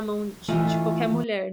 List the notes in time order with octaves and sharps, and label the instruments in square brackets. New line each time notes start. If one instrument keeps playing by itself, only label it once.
[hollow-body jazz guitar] E3 F4 D#5 [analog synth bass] A3